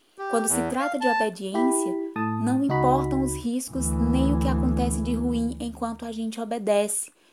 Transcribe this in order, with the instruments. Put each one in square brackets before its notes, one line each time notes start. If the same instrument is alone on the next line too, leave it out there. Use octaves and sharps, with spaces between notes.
[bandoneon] G4
E2
F5
A5
[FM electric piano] E4 G4 B5
A2 A5 D#6
C#2 D#4 F#4 B5
[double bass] D2 E3